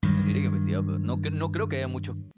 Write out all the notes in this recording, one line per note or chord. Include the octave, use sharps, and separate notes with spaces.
G2 D#3 F#3